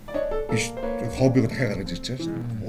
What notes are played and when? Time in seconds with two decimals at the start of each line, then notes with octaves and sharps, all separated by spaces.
0.08 D5
0.14 D4 C#5 D#5
0.31 A4
0.49 A#3 A4
0.77 C5
0.83 A#3 B4 C#5
1.17 D4
1.51 A3
1.86 C4
2.19 E3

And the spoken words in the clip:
Биш хоббиго дахиад гаргаж ирж байгаа шүү дээ.